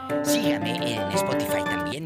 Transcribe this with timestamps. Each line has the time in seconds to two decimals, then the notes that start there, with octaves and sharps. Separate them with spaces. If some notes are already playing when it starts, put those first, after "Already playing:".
Already playing: C4
0.09 D3
0.27 D3
0.44 D3
0.61 F3
0.79 D3
0.96 D4 G5
1.13 G3
1.31 D3
1.49 D4
1.66 D4 D5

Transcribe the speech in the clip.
Sígame en Spotify también,